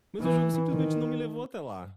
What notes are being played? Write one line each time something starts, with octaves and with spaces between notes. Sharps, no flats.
E3
D#3